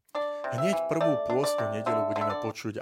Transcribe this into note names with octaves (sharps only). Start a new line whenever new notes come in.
D4 D5
C3
E5
E3
A3 D5
D4
D5
C3
D3 E5
D3
E5
D5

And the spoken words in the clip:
Hneď prvú pôstnu nedelu budeme počuť,